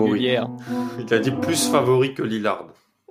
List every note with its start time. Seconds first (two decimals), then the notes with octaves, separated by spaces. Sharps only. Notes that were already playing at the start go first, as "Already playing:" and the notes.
0.21 B2 A#3
0.66 A#2 B3
1.12 A2 C4
1.24 G2
1.27 C#4
1.35 G#2 B3
1.42 C4
1.46 G2
1.58 G2 B3